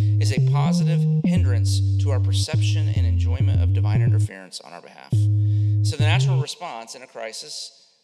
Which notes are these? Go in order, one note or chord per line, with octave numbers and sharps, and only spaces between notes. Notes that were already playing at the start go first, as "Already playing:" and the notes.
Already playing: G#2
C3
C#3
F3
D#3
F3
F2
G2
G#2
F2
G2
F2
G2
G#2
A#2
G#2
G#2
G#2
C3
C#3
C3